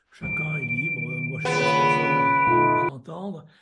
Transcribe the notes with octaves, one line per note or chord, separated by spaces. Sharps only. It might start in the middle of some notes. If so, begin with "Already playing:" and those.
D#3 F#3 G3 D7
G2 A#2 C#3 B3 D7
B2 D#3 A3 D#4 F4